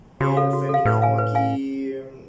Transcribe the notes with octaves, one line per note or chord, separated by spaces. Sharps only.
C#3 F#4
A4 F5
F#4
A4 F5
A2 B4
F5 G#5
B4
F5 G#5